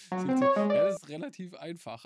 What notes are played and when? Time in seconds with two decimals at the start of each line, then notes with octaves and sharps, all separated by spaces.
0.12 F#3
0.29 C4
0.42 C#5
0.56 G#3
0.70 D5